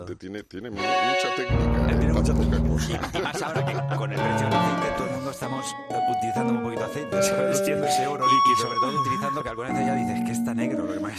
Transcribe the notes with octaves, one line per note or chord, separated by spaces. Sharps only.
F#4 C#5
A#1 D#2 A#2
C#3
C#2 A2
F3 D4
C#5 D5
C#4
F#5
A#3
C#5
G3
F#5
C#6
B1 A#3 F#5 C7
D4 D#4